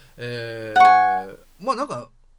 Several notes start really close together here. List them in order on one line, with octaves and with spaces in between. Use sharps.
F#5 C#6 G#5